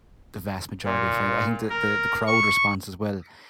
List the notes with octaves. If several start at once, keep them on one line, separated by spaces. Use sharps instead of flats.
A#2
A#4
C#6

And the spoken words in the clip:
the vast majority of fans. I think the, the, the crowd response as well